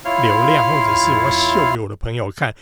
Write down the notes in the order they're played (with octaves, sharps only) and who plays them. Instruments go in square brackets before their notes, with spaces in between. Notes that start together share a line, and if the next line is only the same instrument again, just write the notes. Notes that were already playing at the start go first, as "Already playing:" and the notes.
[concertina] E4 F4 C#5 F5 F6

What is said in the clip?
流量，或者是我要秀给我的朋友看。